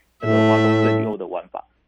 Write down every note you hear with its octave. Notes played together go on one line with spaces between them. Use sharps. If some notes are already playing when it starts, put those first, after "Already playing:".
A2 A3 E5